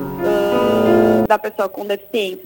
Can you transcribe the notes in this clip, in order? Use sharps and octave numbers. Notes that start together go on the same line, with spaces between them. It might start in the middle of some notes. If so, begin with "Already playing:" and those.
Already playing: C#3 F#3
F4
A2 B3
F4